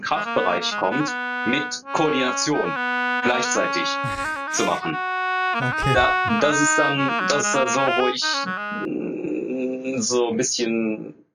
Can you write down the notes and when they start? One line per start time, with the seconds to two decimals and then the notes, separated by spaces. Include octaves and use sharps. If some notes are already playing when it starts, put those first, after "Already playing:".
0.15 G#3
0.25 A#3
0.37 B3
0.48 A#3
0.60 A#3
0.71 G#3
0.82 G#3
0.91 B3
1.00 C#4
1.08 B3
1.85 C#4
2.53 D#4
2.64 C#4
2.76 B3
3.21 B3
3.33 A#3
3.44 B3
3.56 C#4
4.17 C#4
4.24 D#4
4.36 C#4
4.47 D#4
4.58 F4
4.69 F#4
4.81 F#4
4.92 F#4
5.54 A#3
5.61 B3
5.72 D#4
5.83 G#4
5.95 F#4
6.29 A#3
6.40 G#3
6.52 D#4
6.98 C#4
7.09 A#3
7.20 F#3
7.32 G#3
7.43 G#3
7.54 A#3
7.65 A#3
7.77 C#4
7.88 F4
8.00 G#4
8.23 D#4
8.34 C#4
8.46 F#3
8.57 G#3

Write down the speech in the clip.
Kraftbereich kommt, mit Koordination gleichzeitig zu machen. Okay. Da, das ist dann, das ist dann so, wo ich mm, so ein bisschen